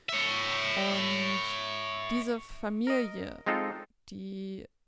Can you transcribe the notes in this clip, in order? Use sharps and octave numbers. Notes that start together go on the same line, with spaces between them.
C#5 E5
A#4 D#5
G#3 C4 D#4 F4 A4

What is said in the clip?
Und diese Familie, die